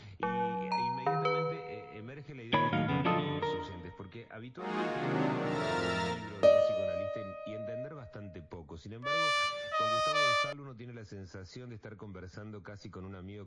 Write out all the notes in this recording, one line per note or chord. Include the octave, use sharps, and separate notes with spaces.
F#3
A#5
D#3
B4
A#2 D#3 C#5 B5
D#2 A2 F#3 D#4 F5
B1 F2 C#3 B3
F3 F#3 D4 F4 A4 D#5
D3
A#4
G#3 A#3 D#4 F4 F#4 G#4
C3 D#3 F#3 D4
F2 A#4 E5 A#5 F6 A6
D5 D#5
D5
D#5
D5